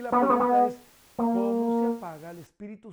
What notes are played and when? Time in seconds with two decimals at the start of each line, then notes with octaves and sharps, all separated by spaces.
0.12 B3
0.22 C#4
0.29 B3
0.40 B3
1.19 A#3